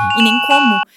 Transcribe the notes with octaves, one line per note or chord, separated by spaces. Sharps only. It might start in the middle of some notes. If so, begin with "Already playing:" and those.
Already playing: G#5 C#6 F#6
F7
E7 F#7
G#5 C#6 F#6 E7 F#7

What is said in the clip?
E nem como.